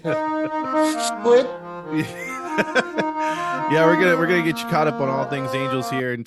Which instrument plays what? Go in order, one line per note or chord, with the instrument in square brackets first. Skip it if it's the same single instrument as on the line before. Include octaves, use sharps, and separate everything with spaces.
[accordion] D#4
D#4
C4
D#4
A#3
G#3
D#3
F3
F3
D#3
F3
C4
F4
D#4
D#4
F4
D#4
D#4
F4
C4
D#4
D#4
A#3
C4
A#3
A#3
F3
G#3
A#3
C4
A#3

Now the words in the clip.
squid. yeah, we're gonna we're gonna get you caught up on all things Angels here and